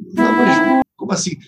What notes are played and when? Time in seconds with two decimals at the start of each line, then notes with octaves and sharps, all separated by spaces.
0.17 B3 E4
0.26 A3
0.36 B3
0.46 C4
0.55 D#4
0.65 C4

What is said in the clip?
Não, mas como assim?